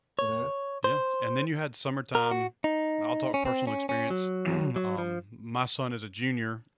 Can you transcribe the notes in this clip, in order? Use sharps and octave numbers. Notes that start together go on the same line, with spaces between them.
C#5
C5
A#4
F#4
D#4
C#4
C4
C#4
C#4
F#3
F#3
F3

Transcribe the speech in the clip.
You know, yeah. And then you had summertime. I'll talk personal experience. um, my son is a junior.